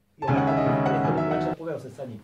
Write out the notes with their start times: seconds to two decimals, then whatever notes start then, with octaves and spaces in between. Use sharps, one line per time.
0.22 A5
0.27 D#2 C#3 G#3 C#4 G#5
0.37 F#5
0.47 E5
0.57 D#5
0.66 D#2 C#3 G#3 C#4
0.86 F#5
1.05 E2 D#3 F#3 G#5
1.17 E5
1.31 F#5